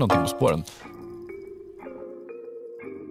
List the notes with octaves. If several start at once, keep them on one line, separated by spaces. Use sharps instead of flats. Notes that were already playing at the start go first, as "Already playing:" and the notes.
C#4 F4 D5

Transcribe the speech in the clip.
någonting på spåren.